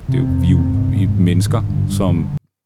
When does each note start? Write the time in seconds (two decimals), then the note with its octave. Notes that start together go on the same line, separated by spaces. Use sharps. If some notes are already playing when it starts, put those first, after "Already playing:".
0.09 C3
0.29 F2
0.49 C3
0.69 G#2
0.89 G#2
1.08 G#2
1.28 G#2
1.49 D3
1.69 G2
1.89 G2
2.08 D3